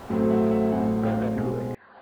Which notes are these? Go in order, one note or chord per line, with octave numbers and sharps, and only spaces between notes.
A1 A2 F#3 A3 C4
E5 F#5
E5 F#5
A1 A2 F#3 A3 C4 F#5 G#5
F5 G5
B1 B2 G#3 C4